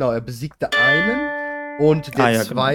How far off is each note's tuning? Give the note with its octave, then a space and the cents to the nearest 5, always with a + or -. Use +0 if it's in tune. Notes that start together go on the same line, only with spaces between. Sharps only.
D4 -10